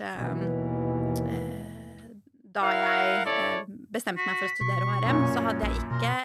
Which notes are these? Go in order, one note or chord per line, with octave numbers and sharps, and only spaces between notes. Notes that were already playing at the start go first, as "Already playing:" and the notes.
D#2 B2 E3
E4 A#4 F5 F#5
E4 A4 C#5 D5
F#4 B6
B2 C#6
F#2 A#2 C#4
A#1 E4
B2 A#4 C6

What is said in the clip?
um, uh, da jeg uh, bestemte meg for å studere HRM, så hadde jeg ikke